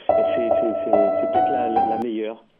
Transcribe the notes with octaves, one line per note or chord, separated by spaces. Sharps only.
E5
E5
E5
F#5
G5